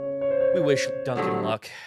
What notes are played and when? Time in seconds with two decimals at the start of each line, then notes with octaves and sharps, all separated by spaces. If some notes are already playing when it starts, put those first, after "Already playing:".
Already playing: C#3 C#5
0.21 C#5
0.31 C5
0.40 C#5
1.16 G2 D3 F#3 B3